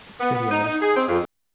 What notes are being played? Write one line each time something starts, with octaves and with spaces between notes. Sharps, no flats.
B3
B3
D#4
D#4
G#4
C4
F2